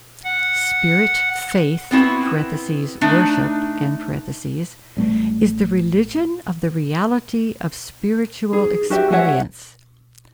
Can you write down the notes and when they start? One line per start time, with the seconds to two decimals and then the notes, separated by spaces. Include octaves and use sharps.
0.25 F#5
1.91 B3 C4 E4 F#4
3.01 A3 D4 D#4
4.97 A1 G3 A3
8.53 G#4
8.90 F#4 G4 E5
9.12 C#5 E5 F#5 G#5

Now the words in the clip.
Spirit faith, parentheses, worship, in parentheses, is the religion of the reality of spiritual experience.